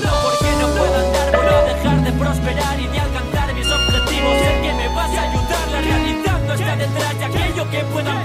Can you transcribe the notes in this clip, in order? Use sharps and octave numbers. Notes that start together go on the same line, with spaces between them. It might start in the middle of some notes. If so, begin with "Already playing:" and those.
D5
D4
F#3
D5 E5 D#6
D#3 F3 B3 C4
F6
C#4 G#4
A5
D#4